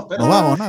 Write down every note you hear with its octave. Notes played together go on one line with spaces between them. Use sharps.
D#4